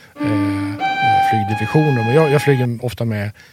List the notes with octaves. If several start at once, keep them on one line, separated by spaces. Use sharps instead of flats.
D4
G5
G#5